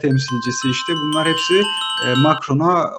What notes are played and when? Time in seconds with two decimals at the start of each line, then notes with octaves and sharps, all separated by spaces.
0.11 G6
0.28 C6
0.45 G6
0.62 E6 F#7
0.79 C6
0.88 F#7
0.96 C6
1.13 C6 G7
1.25 F#7
1.30 G6
1.38 F7
1.47 G6 F#7
1.64 A5 F#7
1.77 G7
1.81 E6
1.90 F#7
1.97 G6 F7
2.15 E6